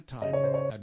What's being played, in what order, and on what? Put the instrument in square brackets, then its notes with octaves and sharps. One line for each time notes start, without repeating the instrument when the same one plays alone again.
[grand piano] C#3 D#5
C#5
C5
C#5